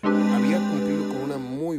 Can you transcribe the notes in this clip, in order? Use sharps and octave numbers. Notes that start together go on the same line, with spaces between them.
G#3 C4 D4 G4 B4